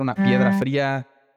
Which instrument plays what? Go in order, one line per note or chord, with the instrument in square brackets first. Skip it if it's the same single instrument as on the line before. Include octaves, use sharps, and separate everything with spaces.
[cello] G3